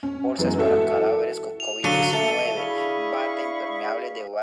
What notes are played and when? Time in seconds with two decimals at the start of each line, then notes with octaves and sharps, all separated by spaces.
0.03 C#4
0.38 F#2 E3 G#3 B3
0.58 E4 F#4 A4 E5
1.60 F7
1.84 D3 F#3 F5 C#7 D#7 G7
2.13 A4 E5
2.58 D4 E4 G#4 F5 B5 C#6